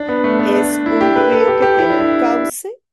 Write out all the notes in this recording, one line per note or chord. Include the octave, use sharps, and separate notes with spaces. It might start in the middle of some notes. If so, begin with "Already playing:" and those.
Already playing: D4
B3
A3
B3
D4
E4
G4
B4
A4
G4
G4
E4
D4
E4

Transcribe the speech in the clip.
es un río que tiene un cauce